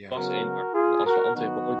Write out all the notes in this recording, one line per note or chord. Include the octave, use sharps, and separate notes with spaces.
C#3 F#3 B3 F#4 A#4
F4 G#4
F#4 A#4
D#3 F#3 B3 D#4 F#4